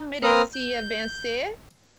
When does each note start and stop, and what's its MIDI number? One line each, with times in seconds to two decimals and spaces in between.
0.23 0.42 58
0.23 0.42 60
0.23 0.42 70
0.23 0.42 71
0.23 0.42 87
0.23 0.42 89
0.54 1.35 91